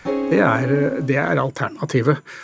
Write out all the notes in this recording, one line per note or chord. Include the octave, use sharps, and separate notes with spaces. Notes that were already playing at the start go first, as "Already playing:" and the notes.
C4 C#4 D#4 G#4 C5 C#5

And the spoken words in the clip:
Det er, eh, det er alternativet.